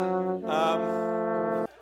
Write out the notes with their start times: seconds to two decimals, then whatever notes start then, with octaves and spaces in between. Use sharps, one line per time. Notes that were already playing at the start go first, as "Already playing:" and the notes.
Already playing: F#2 F3 F#3
0.42 F3 A3
1.32 C2 C3 D#3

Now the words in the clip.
um,